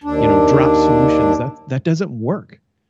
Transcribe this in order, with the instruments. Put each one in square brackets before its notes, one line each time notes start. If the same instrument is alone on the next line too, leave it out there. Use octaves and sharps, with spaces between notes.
[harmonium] D#2 D4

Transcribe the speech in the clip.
you know drop solutions that that doesn't work.